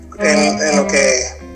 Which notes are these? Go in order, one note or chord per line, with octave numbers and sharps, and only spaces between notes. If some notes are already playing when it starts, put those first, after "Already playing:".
G#3 D#5
F5
G3 D#5
D5